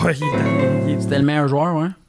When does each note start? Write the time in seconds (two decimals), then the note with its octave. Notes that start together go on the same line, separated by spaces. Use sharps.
0.22 B4
0.32 B1 A2 F#3 A3 C4 C5
0.46 C#5
0.59 C5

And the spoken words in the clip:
il était. il- il était- C'était le meilleur joueur, ouais.